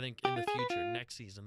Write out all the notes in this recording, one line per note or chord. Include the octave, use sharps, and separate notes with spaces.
G4
F4
G#4
B4
F4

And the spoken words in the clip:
think in the future, next season,